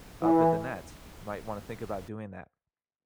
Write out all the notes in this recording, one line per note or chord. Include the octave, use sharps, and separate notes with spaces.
E3